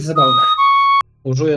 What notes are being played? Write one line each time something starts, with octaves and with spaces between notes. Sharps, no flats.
D#6
C#6